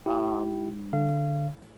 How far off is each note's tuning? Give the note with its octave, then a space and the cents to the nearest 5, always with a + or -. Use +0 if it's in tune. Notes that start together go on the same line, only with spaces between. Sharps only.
E4 +0 G4 -30 G5 -20
D3 +0 F5 -30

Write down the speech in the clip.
a, mm,